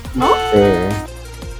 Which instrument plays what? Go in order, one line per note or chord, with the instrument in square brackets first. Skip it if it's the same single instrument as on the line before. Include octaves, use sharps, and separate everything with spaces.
[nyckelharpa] A4 F#5
D#4